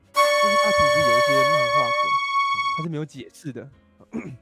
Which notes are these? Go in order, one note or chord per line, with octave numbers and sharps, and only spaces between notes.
D5 C#6